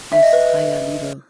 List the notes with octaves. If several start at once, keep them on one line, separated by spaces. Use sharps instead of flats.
E5
D#5
B4